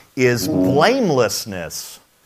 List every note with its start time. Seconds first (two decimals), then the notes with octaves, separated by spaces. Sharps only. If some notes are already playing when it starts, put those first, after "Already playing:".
0.41 F#2
0.46 D#3
0.52 F#2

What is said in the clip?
is blamelessness.